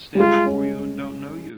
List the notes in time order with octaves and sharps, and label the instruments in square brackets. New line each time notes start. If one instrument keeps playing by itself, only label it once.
[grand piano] G3
[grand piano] G#3 [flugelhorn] F4
[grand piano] C#4